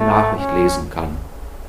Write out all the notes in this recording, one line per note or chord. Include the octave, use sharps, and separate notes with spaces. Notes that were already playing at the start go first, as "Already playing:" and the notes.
Already playing: A3
C#4